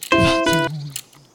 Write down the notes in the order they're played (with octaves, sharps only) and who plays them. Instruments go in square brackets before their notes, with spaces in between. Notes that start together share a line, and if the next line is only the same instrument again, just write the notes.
[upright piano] E4 [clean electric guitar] C5
[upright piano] E4 [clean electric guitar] B4